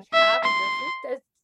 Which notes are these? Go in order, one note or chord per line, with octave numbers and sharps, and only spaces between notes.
E5
C6